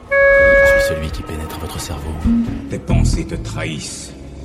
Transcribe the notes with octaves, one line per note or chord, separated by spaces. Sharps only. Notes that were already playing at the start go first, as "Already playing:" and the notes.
C#5
A#3
C#4
E1
E4
A1